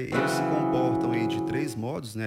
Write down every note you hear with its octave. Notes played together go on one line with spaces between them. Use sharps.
C#3 E3 F#3 C4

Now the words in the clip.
Eles se comportam aí de três modos, né?